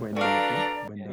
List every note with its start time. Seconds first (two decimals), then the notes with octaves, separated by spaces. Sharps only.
0.16 D4 F#4 A4 B4 D5 F5 A#5